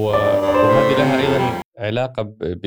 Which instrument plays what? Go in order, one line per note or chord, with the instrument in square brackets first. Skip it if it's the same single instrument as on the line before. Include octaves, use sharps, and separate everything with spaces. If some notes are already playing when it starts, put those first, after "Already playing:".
[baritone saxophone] F2
[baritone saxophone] G2 [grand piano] D5
[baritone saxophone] G2
[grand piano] D5
C5
[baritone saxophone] A2
C3
F2
G3